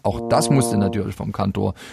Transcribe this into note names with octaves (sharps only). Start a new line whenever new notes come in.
A#2